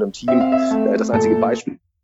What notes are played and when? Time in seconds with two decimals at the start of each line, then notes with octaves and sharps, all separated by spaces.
0.28 C4 E5
0.41 F5
0.52 E5
0.71 A3
1.13 A#2 A4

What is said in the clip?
dem Team, äh, das einzige Beispiel